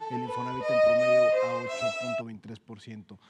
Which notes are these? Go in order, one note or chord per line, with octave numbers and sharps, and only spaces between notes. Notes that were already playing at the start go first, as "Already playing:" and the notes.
Already playing: A4
B4
D#5
D#5
C5
E5